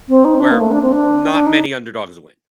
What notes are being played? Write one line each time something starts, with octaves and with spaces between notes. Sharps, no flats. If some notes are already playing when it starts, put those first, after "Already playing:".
C4
D#4
C4
D4
A#3
A3
D4
C4
D4
D4
D#4